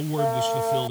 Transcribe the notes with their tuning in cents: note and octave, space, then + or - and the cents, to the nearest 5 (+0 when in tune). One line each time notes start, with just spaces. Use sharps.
A#3 -45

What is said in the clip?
word was fulfilled